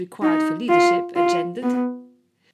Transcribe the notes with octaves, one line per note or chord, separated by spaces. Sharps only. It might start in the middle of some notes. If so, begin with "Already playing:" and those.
D#4
F4
F4
B3